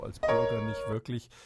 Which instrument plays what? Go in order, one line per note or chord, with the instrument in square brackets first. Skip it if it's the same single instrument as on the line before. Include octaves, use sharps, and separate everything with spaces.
[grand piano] D#5
A#4 C#5